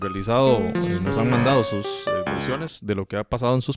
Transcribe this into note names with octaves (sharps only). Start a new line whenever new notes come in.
D#6
A3
F3
C#3
G1
C#5
G4
D5
C#2